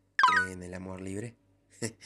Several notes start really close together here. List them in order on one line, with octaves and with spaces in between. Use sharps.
G6 B5 D#6 A#6 F#6